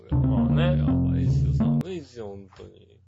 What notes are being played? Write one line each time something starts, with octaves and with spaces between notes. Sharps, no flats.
D2 C3 D4
C4
A#3
D2 D3 A#3
F1 F2 C3 C4
D2 C3
A3
D3 A#3